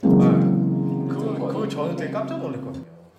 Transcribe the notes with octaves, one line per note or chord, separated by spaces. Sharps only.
C#3 E3 F#3 G#3 A#3 C4